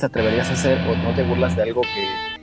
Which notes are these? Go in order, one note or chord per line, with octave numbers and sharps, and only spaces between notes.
F2 E3
A4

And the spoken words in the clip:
te atreverías a hacer o no te burlas de algo que